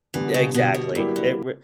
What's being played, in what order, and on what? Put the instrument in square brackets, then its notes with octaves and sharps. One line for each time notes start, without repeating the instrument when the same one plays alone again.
[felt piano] D3 G3 B3 [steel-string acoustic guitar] E3
[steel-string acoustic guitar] C#3
B2
B2
[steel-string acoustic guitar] G2 [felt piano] F#3 A#3 E4 G4
[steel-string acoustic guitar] G2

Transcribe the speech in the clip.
Exactly. It,